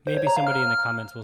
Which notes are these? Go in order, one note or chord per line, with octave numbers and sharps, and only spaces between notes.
C5
C#5
A#5
F5
F6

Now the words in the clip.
Maybe somebody in the comments will